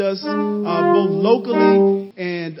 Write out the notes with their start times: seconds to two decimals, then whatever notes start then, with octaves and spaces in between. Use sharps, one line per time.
0.23 G#3 D4
0.66 G3 F4
1.51 G3 D#4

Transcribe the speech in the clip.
us, uh, both locally and